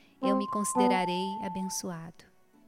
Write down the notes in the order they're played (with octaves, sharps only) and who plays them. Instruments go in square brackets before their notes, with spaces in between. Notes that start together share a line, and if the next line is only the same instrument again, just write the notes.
[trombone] C4 [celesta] C6
[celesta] C6
[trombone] B3 [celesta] A5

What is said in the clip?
eu me considerarei abençoado.